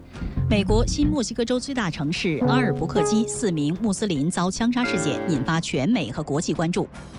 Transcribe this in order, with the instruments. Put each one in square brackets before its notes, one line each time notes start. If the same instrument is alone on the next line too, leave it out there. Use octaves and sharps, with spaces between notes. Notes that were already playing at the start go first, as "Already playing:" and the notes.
[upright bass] C#2 G#3
F2 C3
A2 F#3
E1 A2
F2 D#4
A#1 F#3
[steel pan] C#3 B3
G#4
[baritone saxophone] A2 [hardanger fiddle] D4 C#5 [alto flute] G4 [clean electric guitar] F5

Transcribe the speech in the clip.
美国新墨西哥州最大城市阿尔伯克基四名穆斯林遭枪杀事件引发全美和国际关注。